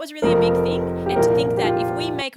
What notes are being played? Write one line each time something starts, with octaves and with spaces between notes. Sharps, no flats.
F1 F2 F3 A#4
G4
C2 A#2 F3 A#4
G4
F4